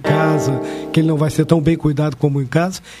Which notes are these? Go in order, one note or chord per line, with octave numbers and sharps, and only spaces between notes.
D#3 G3 A3 C#4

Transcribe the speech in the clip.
casa, que ele não vai ser tão bem cuidado como em casa,